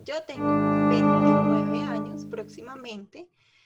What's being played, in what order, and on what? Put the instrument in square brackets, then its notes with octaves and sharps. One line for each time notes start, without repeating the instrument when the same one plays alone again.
[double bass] G#1 D4